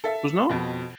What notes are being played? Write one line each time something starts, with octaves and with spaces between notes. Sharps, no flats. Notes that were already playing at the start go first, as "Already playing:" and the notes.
A4 E5
F2 B2